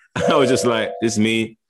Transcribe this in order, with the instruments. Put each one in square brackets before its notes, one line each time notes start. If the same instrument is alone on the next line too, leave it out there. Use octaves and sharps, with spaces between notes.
[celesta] B4 C#5 D5 E5 F5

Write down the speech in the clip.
I was just like, this is me.